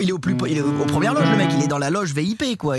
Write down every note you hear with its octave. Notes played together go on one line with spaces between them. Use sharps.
B2
D3
C#3 E3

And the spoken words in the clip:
Il est au plus, il est aux premières loges, le mec. Il est dans la loge VIP, quoi.